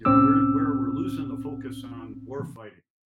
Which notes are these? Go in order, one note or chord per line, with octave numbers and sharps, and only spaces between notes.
C2 A2 C4 C#4 D6 E6